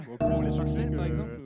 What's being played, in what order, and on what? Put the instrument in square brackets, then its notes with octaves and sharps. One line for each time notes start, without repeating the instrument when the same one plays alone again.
[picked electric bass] D2 B2 D#3 [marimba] E5